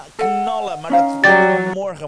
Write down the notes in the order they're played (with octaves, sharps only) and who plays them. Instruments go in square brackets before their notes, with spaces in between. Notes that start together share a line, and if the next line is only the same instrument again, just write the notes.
[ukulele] A4 F#5
C#4 D#4 F5
[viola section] F#3 [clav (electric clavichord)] G3 D5 G5 [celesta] A6